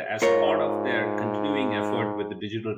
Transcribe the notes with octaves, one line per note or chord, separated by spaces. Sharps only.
G#2 F4 A#4 C#5